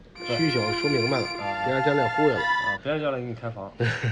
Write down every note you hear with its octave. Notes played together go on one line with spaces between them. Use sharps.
F4 D7
F5 A5
B5 A6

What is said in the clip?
需求说明白了嗯，别让教练忽悠了啊，别让教练给你开房